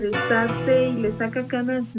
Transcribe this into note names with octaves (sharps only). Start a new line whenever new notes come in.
B2 F#4 D5 F5
E3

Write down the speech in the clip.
deshace y le saca canas